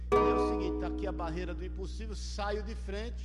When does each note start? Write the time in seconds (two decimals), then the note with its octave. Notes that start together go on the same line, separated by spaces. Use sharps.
0.12 B3 D#4 G#4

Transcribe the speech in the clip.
e é o seguinte, está aqui a barreira do impossível, saio de frente,